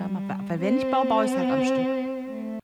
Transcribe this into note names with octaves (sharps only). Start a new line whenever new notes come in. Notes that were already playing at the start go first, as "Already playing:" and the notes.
Already playing: G3
C4
A3